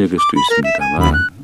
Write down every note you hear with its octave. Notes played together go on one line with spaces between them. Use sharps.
D6
B5
A#4
E5
G#5
B5
F#6